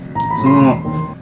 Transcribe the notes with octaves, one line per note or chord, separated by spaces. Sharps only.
A1 A#5
B5
A2 F#3
C6
E1
D#2 D#3